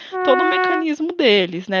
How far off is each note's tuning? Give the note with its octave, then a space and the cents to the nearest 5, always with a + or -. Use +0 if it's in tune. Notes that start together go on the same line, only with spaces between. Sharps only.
F#4 -15